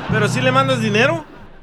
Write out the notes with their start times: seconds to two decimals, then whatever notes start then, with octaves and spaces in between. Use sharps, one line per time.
0.09 B2 D#3 F#3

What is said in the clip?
pero sí le mandas dinero.